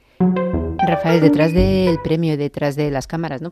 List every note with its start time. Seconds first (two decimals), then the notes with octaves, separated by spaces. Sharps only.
0.20 F#3
0.36 C5
0.53 E2
0.79 G5
0.92 D5
1.09 A#4
1.22 D4
1.40 D#7
1.58 G1
1.87 B4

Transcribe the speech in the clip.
Rafael, detrás del premio detrás de las cámaras, ¿no?